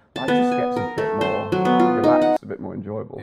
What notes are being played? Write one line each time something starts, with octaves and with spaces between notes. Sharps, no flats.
A5
B3
G#5
A#4
A3
C5
F#3
B3
F4
D#4
F#5